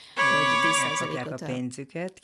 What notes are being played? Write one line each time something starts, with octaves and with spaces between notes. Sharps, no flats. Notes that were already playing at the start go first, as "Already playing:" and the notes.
C#5 B5 D6